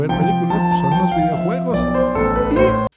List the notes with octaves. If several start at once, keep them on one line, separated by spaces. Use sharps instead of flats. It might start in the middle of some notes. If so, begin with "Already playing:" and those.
Already playing: C3
F3 G5
F3 A5
A5
F3 G5
F5
F3 E5
B1 D5
C5
A1 A4
B4
A2 C5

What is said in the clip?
ver películas, pues son los videojuegos. Y